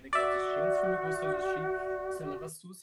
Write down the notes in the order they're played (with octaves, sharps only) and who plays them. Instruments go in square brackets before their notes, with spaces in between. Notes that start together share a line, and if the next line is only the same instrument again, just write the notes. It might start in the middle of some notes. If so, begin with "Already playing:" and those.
[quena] F#4 [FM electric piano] D5 E5